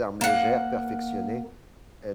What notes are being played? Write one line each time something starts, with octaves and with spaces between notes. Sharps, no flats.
A#3 F#5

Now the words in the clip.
armes légères, perfectionnées, et